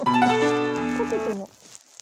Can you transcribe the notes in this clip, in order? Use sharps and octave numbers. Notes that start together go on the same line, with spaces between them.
B2 B5
A5
F#5
A4 A5
D4
E2
A3